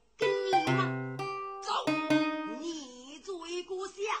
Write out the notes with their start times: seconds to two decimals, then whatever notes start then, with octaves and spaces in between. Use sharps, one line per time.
0.22 B4
0.53 G5
0.67 C3
1.19 G4
1.87 D#4
2.10 D#4